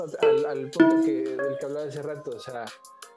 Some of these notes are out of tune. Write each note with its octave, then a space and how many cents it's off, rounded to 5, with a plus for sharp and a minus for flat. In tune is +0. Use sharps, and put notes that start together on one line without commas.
A4 +30
E4 -25
C#5 +10